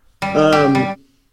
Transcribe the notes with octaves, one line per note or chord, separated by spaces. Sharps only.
G3
G4
G3